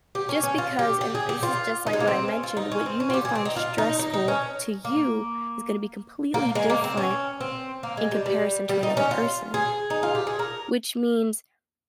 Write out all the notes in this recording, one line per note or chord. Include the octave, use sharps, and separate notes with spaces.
G4
C#4
C#4
F4
G4
G4
G#4
G4
F4
D#4
G#3
A#3
C4
C#4
F4
D#4
C#4
C4
C#4
F4
G4
G#4
C4
D#4
F4
D#4
D#4
D#4
C#4
A#3
A#3
G#3
A#3
C4
C#4
C4
A#3
G#3
G3
G3
G3
D#4
C#4
F4
G#4
D#4
F4
G4
G#4
A#4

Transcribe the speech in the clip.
just because, and this is just like what I mentioned, what you may find stressful to you is going to be completely different in comparison to another person, which means